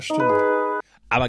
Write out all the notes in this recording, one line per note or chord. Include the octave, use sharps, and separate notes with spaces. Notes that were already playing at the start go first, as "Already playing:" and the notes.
D#4
B4
G#4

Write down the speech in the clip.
stimmt. Aber